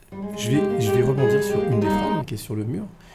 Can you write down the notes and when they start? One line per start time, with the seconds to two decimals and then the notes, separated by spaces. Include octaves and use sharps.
0.12 G3
0.22 G#3
0.33 G#3
0.43 G#3
0.53 G#3 G4
0.70 A#3
0.86 G#3 G4
0.96 G#3
1.07 G3
1.18 G3 G#4
1.28 G#3
1.39 G3
1.49 G#3 G4
1.60 A#3
1.72 G#3
1.81 G3 D#4
1.92 A#3
2.03 G#3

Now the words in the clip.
je vais, je vais rebondir sur une des phrases hein, qui est sur le mur.